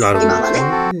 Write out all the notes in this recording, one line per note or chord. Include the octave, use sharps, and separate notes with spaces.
A3 A4
C5
C4 F#4
A4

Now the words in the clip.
なるほ今はどですね。